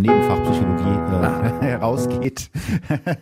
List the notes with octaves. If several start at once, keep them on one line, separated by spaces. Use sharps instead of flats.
B2 G#4
E2
E2
E2
E2
B2